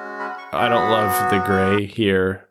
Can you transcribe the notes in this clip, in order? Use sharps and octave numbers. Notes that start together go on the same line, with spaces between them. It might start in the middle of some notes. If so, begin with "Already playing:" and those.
Already playing: G#3 C#4 F#4
B5
C#6
F#3 B3 F#4
B5
C#6
C#6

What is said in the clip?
I don't love the gray here.